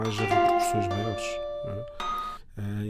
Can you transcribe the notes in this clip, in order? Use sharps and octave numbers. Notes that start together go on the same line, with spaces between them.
D6
G4
F4
D5
D#6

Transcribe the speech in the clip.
haja repercussões maiores. É? Uh,